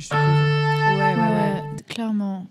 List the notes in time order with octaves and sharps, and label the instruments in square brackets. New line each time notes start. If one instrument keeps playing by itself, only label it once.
[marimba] D3 E6 [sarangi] A4